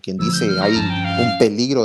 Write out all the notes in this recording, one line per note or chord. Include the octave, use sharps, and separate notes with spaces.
D3 F3 A3 E6
G6
F6
A#5
G2 F3 C#4 A5
G5
F5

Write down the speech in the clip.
quien dice, hay un peligro